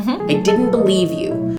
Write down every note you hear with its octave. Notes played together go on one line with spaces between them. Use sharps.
D#3 F#3 A3 G#4
A4
A4
B4
A2 E3 A3 D#5
C#5
E4
D#4
B2 F#3 A3 E4